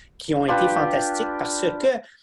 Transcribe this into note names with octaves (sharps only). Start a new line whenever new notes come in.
D4 F4 G4 B4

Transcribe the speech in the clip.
qui ont été fantastiques parce que